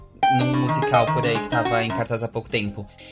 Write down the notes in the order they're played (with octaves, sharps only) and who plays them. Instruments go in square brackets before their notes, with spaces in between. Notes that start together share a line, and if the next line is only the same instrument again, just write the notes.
[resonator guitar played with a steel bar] G5
D4
A2
D#3
G#4
D#5
D#3
D3
G#3
D#4
F#4
F#2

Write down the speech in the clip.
num musical por aí que tava em cartaz há pouco tempo,